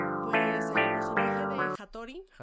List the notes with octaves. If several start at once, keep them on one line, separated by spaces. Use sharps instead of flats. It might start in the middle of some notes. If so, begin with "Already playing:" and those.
Already playing: G2 D3 F3
E3 A3 C#4 F4 A4
A2 F3 A3 D4 G4
G2 D3 G3 A#3
D3 F#3